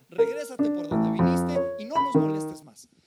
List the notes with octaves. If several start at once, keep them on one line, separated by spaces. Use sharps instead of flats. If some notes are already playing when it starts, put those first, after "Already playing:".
A#4
D4
A1
F2
C#5
B5
D#3